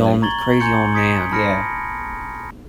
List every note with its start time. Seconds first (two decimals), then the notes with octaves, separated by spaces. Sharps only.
0.22 A#5 C#6 G#6 A6 F#7 G7
0.60 G#5 A#5 C6 G6 G#6 C#7
0.94 D#6 G#6 B6 C#7 D7
1.31 A5 B5 F6 A#6 C#7 D7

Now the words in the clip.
like- old crazy old man. Yeah.